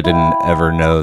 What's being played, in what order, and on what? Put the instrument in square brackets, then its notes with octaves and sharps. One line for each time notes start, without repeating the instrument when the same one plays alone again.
[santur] E4 F5 G5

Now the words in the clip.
didn't ever know